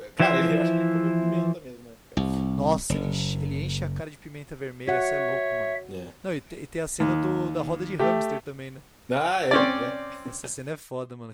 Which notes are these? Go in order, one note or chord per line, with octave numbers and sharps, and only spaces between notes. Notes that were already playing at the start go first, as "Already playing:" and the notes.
E3 F3 E4 C5 E5
C2
F#1
F#4 C#5 E5 F#5
D#2
A3 G4
C4 C#4 D5